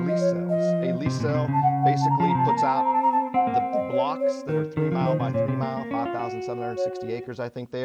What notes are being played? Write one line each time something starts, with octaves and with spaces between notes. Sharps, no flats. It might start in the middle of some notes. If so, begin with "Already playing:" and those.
Already playing: F3
D#5
C#5
D#5
C3
A#2
C#3
C3
C#3 A5
C#3 F#5
F#5
A5
A#5
F3 A5
A#5
C3 A5
A#3 A#5
A5
C4 A#5
A5
A#5
A5
A#5
A5
C4 F#5
A#3
F#5
C4
D#5
C#5
C#5
D#3 A#4
D#3 A#4
F3
C#3
D#3 C5
C3
A#2 C#5
C3
A#3
A#3
C#4
F4
F#4
C#5